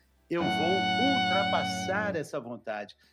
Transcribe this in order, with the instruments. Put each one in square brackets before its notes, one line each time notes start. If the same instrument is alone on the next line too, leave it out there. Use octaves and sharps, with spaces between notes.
[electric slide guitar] F#2 A2 [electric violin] F#5